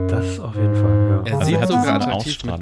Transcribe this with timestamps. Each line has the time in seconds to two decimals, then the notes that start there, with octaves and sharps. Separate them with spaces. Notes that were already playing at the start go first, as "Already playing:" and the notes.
Already playing: F#2
0.49 G#2
1.31 C#3
1.41 D#3
1.51 E3
1.62 F#3
1.72 B3
1.85 C#4
2.00 B3